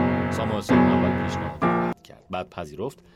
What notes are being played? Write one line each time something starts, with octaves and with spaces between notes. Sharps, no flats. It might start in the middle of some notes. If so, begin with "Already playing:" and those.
Already playing: F#1 E2 B2 F#3
F#1 E2 B2 F#3
A#1 A#2 F3 D6